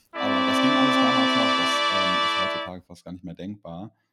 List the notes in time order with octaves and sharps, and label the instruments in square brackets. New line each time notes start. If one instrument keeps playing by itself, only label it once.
[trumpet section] A3 E4 D5 [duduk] C4